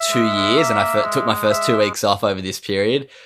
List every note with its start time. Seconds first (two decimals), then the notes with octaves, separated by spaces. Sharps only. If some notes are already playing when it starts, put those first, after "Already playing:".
Already playing: E5
0.10 G#3
0.34 G#3
0.58 A#3
0.96 A#3
1.04 G#3
1.50 G#3 E5